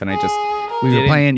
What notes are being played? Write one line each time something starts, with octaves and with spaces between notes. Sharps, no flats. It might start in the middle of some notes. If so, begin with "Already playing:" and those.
G#4
A#4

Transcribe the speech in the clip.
And I just We were playing.